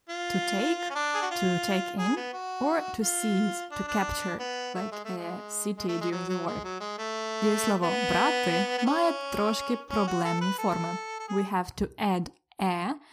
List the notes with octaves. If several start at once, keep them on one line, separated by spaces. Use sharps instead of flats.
F4
C#4
D4
G#4
F#4
F4
G#4
B3
F#4
F4
D4
D4
B3
A3
G#3
A3
G#3
G#3
A3
G#3
F#3
F#3
G#3
F#3
G#3
A3
B3
B3
C#4
C#4
F#4
A4
B4
A4
A4
G#4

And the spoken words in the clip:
to take, to take in, or to seize, to capture, like a city during the war. Дієслово брати має трошки проблемні форми. We have to add e